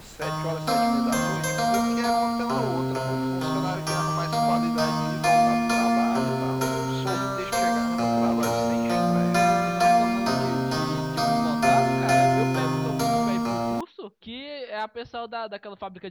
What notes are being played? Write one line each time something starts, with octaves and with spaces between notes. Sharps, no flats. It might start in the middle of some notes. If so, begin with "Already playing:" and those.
D#3
A#3 C4
D#3 C5
C5
A#3
A#4
A#3
C3
C3
D#3
D#3 G4
A#3
D#3 D#4
A#3 F4
A#3 F4
C3
C3 A#4
G3
A#3 C5
A#2
A#2 A#4
F3
G3 F4
A#3 F4
C3 D#4
D#3 D#4
A#3 D#4
C3 F4
C3 F4
D#3
A#3 A#4
A#2